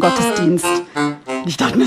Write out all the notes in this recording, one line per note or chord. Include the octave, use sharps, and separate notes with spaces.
C4
A#3
G#3
F3
D3
C3
A#2